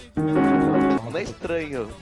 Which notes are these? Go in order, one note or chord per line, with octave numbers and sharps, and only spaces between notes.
D#3
G#3 C#4 F#4
D#3
G#3 C#4 F#4